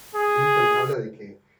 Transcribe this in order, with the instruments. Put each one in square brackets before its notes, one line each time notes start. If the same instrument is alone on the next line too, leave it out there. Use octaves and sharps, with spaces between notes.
[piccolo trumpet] G#4